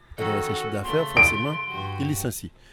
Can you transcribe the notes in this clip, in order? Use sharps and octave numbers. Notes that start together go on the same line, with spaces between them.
D#3 C#4 F#4 A4
C#4 F#4
C#3 A3 C6
D7
G2 F#4 G4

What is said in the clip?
à travers ses chiffres d'affaires, forcément, il licencie.